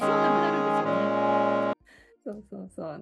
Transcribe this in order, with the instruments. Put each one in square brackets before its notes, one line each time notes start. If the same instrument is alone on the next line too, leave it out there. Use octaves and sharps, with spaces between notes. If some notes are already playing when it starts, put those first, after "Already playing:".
Already playing: [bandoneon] D#3 G#3 C#4 G#4
A#2 G#3 C#4